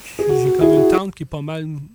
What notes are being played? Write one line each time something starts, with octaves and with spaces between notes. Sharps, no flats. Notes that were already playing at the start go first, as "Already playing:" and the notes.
G#4
F#4
F#4
E4 G#4
F#4